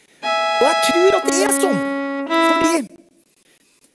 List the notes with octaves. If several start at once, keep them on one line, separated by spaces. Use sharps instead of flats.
E5 G#5
C#4
E4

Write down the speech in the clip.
Og jeg tror at det er sånn fordi